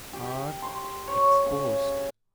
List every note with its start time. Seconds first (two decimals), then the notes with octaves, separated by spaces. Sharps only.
0.13 G4
0.62 C6
1.08 C#5
1.46 C#3